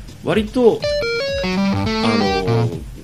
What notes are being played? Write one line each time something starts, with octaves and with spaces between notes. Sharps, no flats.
D5
A#4
C#5
F#3
G3
G2
A3
A#3
G4
A#2